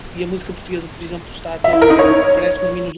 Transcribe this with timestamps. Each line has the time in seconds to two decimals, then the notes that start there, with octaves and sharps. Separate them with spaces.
1.64 E5
1.73 E4
1.82 A#4
1.90 D#4
1.99 C#5